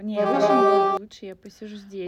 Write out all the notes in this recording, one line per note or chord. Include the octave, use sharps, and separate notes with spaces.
G#3
G4
C#4
G#3
G4